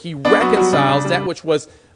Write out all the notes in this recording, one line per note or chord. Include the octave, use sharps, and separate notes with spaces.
B3 D4
F#3 B3 F#4
F#3 G3 F#4
C#3 D4
C#3
G3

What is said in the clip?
He reconciles that which was